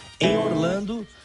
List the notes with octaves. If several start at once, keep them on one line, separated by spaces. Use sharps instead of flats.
G#2 C3 E3 A3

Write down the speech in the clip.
Em Orlando,